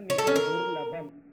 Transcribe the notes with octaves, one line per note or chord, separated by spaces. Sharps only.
C#5
A4
C#4
A#4